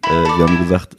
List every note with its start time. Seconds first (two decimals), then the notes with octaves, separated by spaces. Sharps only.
0.03 E4 B5
0.25 A4 D5
0.47 E4